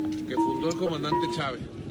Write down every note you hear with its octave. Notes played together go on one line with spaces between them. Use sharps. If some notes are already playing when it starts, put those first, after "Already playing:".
Already playing: D#4
E4
F4